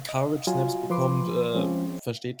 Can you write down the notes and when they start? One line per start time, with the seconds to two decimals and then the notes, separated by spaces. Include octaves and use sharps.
0.09 D#5
0.47 F#3 F4 G#5
0.90 F3 B4 C6 D6
1.55 F3 G#3 C4 C#4